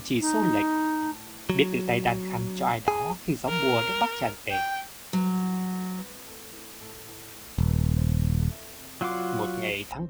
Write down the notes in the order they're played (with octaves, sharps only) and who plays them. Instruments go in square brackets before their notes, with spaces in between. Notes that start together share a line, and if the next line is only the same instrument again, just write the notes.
[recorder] D#4
[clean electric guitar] F#3
G#4
[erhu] A#4
G5
[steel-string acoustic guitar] F#3
[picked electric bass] D#1
[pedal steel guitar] F#3 F4 F#5 C6 D6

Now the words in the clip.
chỉ xô lệch, biết tự tay đan khăn cho ai đó khi gió mùa nước bắc tràn về. Một ngày tháng